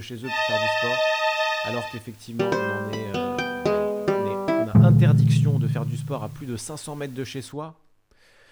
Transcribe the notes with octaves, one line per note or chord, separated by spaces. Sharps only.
D#5 A5
G3
C5
B5
B3
G5
G#3
G3
E4
A#2 D3 E3 G#3